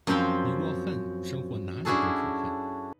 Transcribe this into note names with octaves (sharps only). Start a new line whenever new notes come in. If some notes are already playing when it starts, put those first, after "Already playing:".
F#2 F3 C4 C5 F5 G5
C#4 D4 E4 F#4 G#4 A4